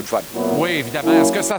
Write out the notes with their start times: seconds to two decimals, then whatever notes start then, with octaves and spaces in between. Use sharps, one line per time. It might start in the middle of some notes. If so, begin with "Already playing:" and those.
0.31 A#2 F#3 B3 E4
1.02 F#3 A#3 C#4 E4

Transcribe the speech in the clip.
de fun. Oui, évidemment. Est-ce que ça